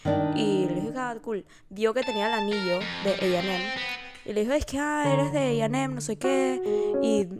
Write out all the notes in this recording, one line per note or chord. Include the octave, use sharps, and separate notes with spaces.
D#3 D4
A5
A#4
F2
G3
G2
C4
B3
D3 C#5 A#5
D3
F#4
G#3
C#4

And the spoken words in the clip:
Y le dije, ah, cool. Vio que tenía el anillo de A&M. Y le dijo, es que, ah, eres de A&M, no sé qué. Y